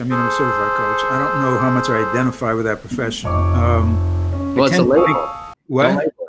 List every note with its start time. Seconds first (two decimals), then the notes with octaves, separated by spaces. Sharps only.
0.10 G#4 A4 C5
3.24 F1 C#5 D6
4.33 C#4
4.96 F5 G#5 A5 C#6 D#6 E6